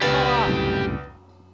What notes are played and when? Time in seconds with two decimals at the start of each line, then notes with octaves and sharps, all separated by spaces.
0.02 C#2 B2 D4 G4 B4 D5 F5 F#5
0.48 C2 F#2 A2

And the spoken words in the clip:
te falar.